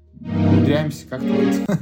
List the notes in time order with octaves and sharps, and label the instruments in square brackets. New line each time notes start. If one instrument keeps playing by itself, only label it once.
[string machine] G2 E3 A#3 D#4
G3 A#3 C#4 G#4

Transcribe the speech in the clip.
умудряемся как-то вот